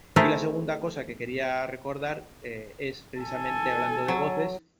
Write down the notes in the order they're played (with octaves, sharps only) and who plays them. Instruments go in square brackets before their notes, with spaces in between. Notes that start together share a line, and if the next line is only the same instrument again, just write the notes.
[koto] A3 C4 E4 G4 G#4 A#4
[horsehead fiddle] A4 G#5
[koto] F#3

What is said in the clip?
Y la segunda cosa que quería recordar eh, es precisamente hablando de voces,